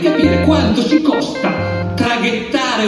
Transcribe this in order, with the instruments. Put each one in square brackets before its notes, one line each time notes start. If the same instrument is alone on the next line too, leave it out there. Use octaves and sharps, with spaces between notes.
[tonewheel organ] G4
A#4
F2 F3 C5
C5
A#4
C5
G2 F3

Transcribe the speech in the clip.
capire quanto ci costa traghettare